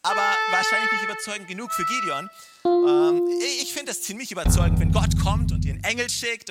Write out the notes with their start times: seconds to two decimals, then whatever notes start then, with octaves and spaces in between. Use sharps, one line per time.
0.10 A4
1.68 E5
2.65 F4
4.45 G1 E2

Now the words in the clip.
aber wahrscheinlich nicht überzeugend genug für Gideon. Ähm, ich finde das ziemlich überzeugend, wenn Gott kommt und dir einen Engel schickt